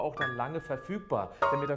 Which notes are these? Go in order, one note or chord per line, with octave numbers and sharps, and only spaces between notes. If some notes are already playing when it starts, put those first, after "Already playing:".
D6 G#6
C#5 A#5 C6 C#6 D#6 F6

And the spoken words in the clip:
auch dann lange verfügbar, damit der